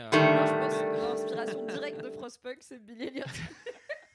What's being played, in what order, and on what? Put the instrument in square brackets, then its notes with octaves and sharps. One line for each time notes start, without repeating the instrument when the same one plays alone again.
[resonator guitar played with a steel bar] D3 D#3 G3 A3